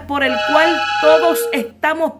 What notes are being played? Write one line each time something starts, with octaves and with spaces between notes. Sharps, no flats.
D#5 G#5 E6 F#6
A#4